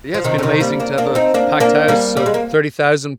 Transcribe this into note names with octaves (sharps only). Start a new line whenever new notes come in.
F3
C3 D#3
D3
C3 D#3
G3 A#3
A#3 D4
A#3 D4
C4 D#4
A#3 D4
A#3 D4
G3 A#3
G3
G#3
A#3